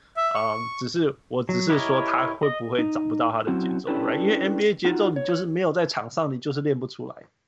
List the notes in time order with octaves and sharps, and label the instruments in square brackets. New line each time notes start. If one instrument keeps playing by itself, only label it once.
[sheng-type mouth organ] E5
C#6
[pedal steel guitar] F#3
E4 G4 A#4 C#5 D#5
D#5
[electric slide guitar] D#4
F#3 C4 C#4 E4 F#4
C#4 D4 E4 G4 A4 B4
D#4 F4 F#4 G#4
C#5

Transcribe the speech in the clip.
嗯，um, 只是我只是说他会不会找不到他的节奏，right？因为 NBA 节奏你就是没有在场上，你就是练不出来，